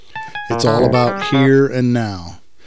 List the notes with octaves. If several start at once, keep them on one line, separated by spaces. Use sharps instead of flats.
A5
G#5
A#2
D3
C2
A4
G3
G#4
C#3